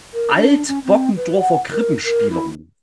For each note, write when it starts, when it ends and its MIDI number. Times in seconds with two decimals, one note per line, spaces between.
0.14 0.31 70
0.35 0.63 62
0.68 0.79 61
0.84 1.09 60
1.16 1.39 71
1.39 1.59 78
1.72 1.91 70
2.04 2.27 70
2.29 2.45 64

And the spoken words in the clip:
Altbockendorfer Krippenspielern.